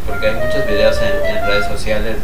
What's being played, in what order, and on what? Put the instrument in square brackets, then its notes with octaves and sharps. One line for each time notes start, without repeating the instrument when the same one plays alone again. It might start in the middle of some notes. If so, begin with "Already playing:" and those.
[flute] F5
D#5
D5
D5
E5
E5
F5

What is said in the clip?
Porque hay muchos videos en, en redes sociales